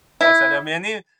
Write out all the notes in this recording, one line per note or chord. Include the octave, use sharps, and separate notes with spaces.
E4